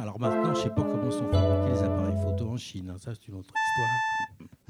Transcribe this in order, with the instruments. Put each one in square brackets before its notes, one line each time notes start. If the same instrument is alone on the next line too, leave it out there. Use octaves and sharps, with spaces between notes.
[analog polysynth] A3 C5 E5 [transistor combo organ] F4
[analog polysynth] G#3 [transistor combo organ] D4
[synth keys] F#2 B4 E5
[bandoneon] A5